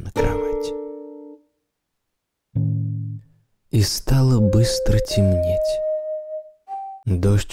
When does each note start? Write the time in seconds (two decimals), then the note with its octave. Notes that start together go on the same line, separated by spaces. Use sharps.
0.16 D4 A4 A#4
2.55 A2 D#3 C#4
4.37 C5
5.09 D#5
6.69 G5